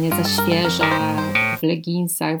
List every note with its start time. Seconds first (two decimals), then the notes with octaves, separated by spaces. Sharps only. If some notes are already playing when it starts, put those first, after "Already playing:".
0.11 G2 F4
0.25 A4
0.38 A#4
0.52 A4
0.64 F2 A#4
0.81 G2 A#4
0.91 C5
1.00 A2
1.18 G2 C5
1.35 A2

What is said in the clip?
nie za świeża, w leginsach,